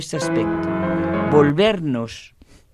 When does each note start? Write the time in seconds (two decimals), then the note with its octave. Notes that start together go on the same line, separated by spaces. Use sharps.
0.16 C5
0.22 E3 B4
0.37 G#3
0.52 F#2
0.67 F#2
0.82 E3 C5
0.97 F#2
1.14 G#3 C#5
1.29 G#3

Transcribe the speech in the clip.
este aspecto, volvernos